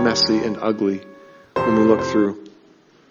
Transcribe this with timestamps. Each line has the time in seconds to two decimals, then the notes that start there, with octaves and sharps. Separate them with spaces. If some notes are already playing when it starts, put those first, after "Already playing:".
Already playing: D#2 D#3 G3 C#5
1.56 F2 C3 F3 C5
1.99 C5